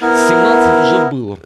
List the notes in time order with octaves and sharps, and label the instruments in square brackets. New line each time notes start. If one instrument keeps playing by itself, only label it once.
[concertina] B3 E4 A#4